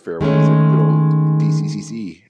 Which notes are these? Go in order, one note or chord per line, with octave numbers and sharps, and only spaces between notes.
D#3 G#3 A3 C#4